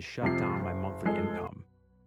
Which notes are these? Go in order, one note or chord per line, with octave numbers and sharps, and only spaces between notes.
F2 C3 F3 C7
F#1
F1 F3 G#3 A4 C7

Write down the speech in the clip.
shut down my monthly income.